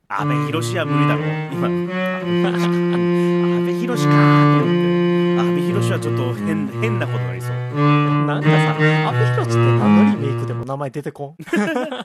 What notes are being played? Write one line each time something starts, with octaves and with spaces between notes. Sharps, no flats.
D3
A#2
D3
D#3
F3
F#3
F3
F3
D3
F3
A#2
A#2
G#2
A#2
B2
B2
D3
D#3
D#3
B2
A#2
G#2
A#2